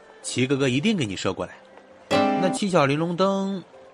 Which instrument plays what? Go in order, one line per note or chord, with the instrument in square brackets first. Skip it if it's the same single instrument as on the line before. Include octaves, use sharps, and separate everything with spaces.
[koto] G3 C4 E5 [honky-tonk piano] G#3 D4 D5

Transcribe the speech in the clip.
齐哥哥一定给你射过来。那七巧玲珑灯，